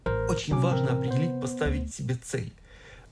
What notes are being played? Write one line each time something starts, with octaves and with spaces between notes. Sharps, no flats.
A1 A#4 C5
C3 F#3 C#4 D6
A1 C4 A#4
B3 C5
D2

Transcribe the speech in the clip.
очень важно определить, поставить себе цель